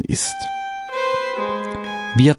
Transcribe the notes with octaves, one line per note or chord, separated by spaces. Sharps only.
G5
B4 C5
G#3
G#5